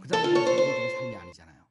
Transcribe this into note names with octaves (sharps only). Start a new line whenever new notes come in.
A4
F4
C#5
C5
C5